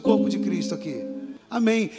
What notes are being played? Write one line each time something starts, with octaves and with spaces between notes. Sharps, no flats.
G#3 C4 C#4 C5